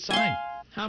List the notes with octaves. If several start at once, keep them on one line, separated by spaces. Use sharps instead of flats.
F5 G#5 C6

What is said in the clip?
sign. How